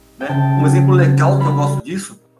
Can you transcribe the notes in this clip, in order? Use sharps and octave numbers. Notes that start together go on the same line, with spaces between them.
G5
C#3 A5
F#3
F#3
F#3
G3 B5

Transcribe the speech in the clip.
Né? Um exemplo legal que eu gosto disso